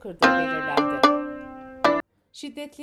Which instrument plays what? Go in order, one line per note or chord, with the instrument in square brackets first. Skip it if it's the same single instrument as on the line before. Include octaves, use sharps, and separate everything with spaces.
[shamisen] F3 F4 [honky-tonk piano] C4
[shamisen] D4 D5
D4 D5
[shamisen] E3 E4 [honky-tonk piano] D4